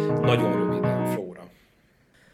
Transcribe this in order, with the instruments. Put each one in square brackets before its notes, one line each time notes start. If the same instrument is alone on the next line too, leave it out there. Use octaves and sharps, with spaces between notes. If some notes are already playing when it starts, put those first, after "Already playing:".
Already playing: [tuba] D#3 [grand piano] G#3
[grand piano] B2
B2
[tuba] F#3 [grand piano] D#4
[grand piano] G#3
B2
B2
D#4